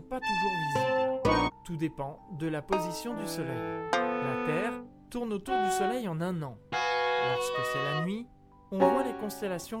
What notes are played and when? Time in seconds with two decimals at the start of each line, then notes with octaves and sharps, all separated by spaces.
0.21 A5
0.75 C4
1.25 A#1 B3 D4 D#4 C#6
2.73 D#4 A4
3.09 E3 D4
3.49 A4
3.93 F3 B3
5.48 F#4
6.73 B3 F#4 F5 G#5
7.54 D#5
8.80 C#4 F#4 G4 C#5 G#5 A#5